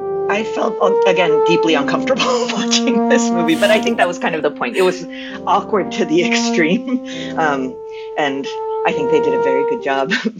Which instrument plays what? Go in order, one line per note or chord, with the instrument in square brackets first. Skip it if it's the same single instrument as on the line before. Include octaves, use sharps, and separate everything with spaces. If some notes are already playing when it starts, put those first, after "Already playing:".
Already playing: [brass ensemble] G2 D3 F3 G4
A4
A#4
A4
E2 D3 G3 C4
A#3
A#3
G2 E3 G3 A#3
C4
F2 D3 G3
A#3
A#3
C4
E2 C3 E3 G3
A4
A4
E2 C3 F3 A#4
G4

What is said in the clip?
I felt uh, again deeply uncomfortable watching this movie, but I think that was kind of the point. It was awkward to the extreme, um, and I think they did a very good job